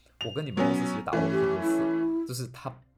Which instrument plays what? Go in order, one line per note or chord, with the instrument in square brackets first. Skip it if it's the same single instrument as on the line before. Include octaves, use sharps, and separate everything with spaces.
[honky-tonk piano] F7
F#3 B3 C#4
E3 A3 C#4
[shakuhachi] G4
E4